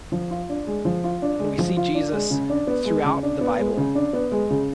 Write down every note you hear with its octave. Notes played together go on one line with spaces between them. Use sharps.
F3
F4
D4
G#3
F3
F4
D4
G#3
F3
F4
D4
G#3
C#3
D4
B3
G#3
C#3
D4
B3
G#3
C#3
D4
B3
G#3
C#3